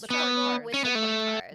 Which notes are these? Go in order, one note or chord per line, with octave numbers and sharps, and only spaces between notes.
B3
C#4
B3
A3